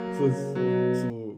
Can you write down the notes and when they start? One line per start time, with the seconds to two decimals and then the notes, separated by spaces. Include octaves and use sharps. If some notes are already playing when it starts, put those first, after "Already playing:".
Already playing: F#3 A#3
0.22 C#3
0.55 B2 F#3